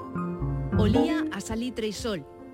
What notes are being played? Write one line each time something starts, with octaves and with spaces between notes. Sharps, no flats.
F3 D#6
A#1 C#3
B1 F2 G#2 E3 F3 G3
B3 C#4 A#4 D#5 G5 G#5
D#4